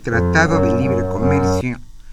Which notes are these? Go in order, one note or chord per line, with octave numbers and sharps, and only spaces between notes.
F2
F#2
F#2
F#2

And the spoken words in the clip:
Tratado de Libre Comercio